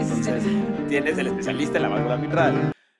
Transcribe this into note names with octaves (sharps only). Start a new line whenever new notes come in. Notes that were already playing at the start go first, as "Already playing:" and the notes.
Already playing: D#3 C4
A#2
D#4
G3
A#3
D3
D4
F#3
G3
C3
A#3
D#3
D3 D4
D#3
D#3
C3
D3 A3
D#3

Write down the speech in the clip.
Entonces, tienes el especialista en la válvula mitral.